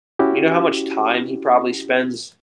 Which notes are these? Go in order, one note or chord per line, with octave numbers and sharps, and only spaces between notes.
C#4 E4 F#4 G4